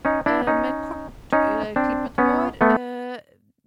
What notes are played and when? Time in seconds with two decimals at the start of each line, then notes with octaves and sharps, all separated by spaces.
0.05 C#4 D#4
0.26 D4 E4
0.47 C#4 D#4
1.33 C#4 D#4
1.76 C4 D4
2.18 B3 C#4
2.61 A3 B3